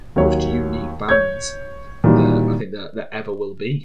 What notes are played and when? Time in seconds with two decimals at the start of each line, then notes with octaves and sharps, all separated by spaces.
0.16 D#2 F#3 C#5
1.09 C#5 G6 G#6
2.04 A#2 D#3 E3 F#3 G3